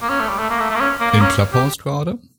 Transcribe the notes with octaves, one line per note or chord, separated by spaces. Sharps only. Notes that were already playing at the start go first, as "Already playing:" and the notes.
A#3
C#4
A3
G3
A3
A#3
A3
A3
A#3
C#4
A#3
A#3
C#4
G4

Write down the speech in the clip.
In Clubhouse gerade?